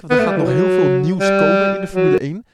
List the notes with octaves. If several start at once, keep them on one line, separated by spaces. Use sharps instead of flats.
B3
A3
G3
E3
F#3
G3
F#3